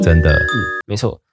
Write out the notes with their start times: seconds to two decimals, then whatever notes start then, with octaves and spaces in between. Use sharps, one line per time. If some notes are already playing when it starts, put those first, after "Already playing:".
Already playing: D4 F#4 A#4 D5
0.10 A6
0.29 G#6
0.49 D#6